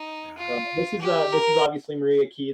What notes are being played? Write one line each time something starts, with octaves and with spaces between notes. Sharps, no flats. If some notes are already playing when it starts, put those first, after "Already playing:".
Already playing: D#4
F4
G4
A#4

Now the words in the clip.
Yeah. Uh, this is uh this is obviously Maria Key.